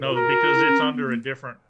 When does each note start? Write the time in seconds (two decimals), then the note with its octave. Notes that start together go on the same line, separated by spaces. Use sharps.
0.10 F4
0.16 F#4 A#4
0.29 F#4
0.42 F4
0.55 E4
0.67 C#4
0.80 C4
0.93 B3
1.06 A#3